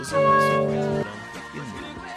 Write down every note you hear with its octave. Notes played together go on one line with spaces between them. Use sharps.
G2 D3 A3 C#5